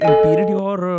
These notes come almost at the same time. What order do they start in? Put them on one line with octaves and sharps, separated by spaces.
D#5 G#5 A4